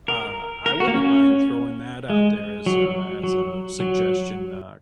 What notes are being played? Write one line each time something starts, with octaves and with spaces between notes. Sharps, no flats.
A#4
A#4
F#4
A#3
C#4
G#3
F#3
F#3
F#3